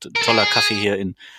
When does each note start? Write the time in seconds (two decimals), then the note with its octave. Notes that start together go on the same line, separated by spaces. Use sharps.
0.16 A#4
0.22 A4
0.29 G#4